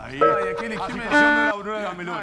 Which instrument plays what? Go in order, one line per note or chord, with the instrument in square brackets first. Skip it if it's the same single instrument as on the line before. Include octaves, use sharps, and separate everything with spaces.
[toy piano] A#4 C#5 D5
[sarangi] D4